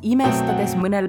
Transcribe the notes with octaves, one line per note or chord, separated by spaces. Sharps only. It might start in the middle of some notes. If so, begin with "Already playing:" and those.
B2 F#3 A3 C4 G5
F#5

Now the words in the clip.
imestades mõnel